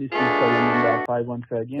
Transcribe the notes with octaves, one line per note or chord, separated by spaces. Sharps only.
B2 A3 D4 F4 G#4
F#4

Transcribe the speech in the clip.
This is caller number five once again.